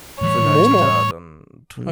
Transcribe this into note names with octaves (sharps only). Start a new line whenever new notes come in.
A2 E3 G3 C#5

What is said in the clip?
vielleicht Monat. da dann Turnier.